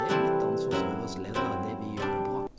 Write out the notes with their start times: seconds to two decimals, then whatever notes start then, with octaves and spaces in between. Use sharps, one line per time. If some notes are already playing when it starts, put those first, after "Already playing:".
Already playing: G4 A4
0.09 C3 E3 G3 C4 E4 B4
0.71 F#2 F#3 C4 E4
1.34 F#2 F#3 C4 E4 C5
1.97 C3 G3 D4